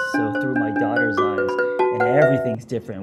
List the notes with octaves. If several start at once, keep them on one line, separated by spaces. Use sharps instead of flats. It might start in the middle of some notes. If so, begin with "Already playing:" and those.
Already playing: C5 C6
D4
C5
D4
D4
C5
F#4 D6
B4
B5
B4
F#4 A5
B4 F#5
B4 E5